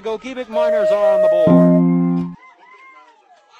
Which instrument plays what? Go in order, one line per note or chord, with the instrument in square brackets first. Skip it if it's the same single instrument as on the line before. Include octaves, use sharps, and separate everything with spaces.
[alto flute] D#5
[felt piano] F3 C4